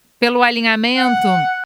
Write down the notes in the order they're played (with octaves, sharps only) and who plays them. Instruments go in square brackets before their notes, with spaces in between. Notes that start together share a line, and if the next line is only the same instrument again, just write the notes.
[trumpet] F#5